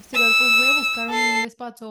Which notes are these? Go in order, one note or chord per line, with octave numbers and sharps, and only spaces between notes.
E6
A4 C7